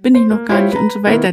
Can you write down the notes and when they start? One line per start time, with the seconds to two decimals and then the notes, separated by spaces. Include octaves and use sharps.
0.15 C5
0.31 A#3
0.49 E4 F4 G4 C5 C#5
0.72 B4 A#5
1.07 D#3 A#3 B3 E4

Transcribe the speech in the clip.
bin ich noch gar nicht und so weiter.